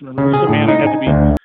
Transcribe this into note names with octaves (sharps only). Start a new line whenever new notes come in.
C#3
G#4
A2
D#4
G#5
D2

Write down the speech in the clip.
Remember, this is a man who had to be